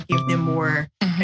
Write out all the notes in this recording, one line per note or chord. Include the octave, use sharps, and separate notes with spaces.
C3 D6
C4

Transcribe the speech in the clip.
to give them more Mhm.